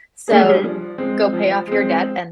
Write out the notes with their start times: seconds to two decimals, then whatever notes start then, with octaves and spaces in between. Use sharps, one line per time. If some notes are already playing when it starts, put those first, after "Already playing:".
0.28 G3 D4 G#4
0.63 F3
0.98 G#3 C4
1.33 F3
1.67 G#3 C4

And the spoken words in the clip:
So mm-hmm. go pay off your debt and